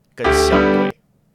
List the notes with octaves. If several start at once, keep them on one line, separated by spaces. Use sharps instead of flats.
D2 G4
D3 G3 B3